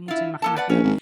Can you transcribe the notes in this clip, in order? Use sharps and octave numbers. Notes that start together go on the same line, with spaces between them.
E4 F4
A#3 A4 A5
B4 D5 F#5
A#1 C#4
G#1